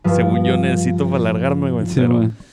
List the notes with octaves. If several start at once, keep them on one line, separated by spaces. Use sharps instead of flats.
G2 F3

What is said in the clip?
según yo necesito para alargarme, güey. Sí, pero güey.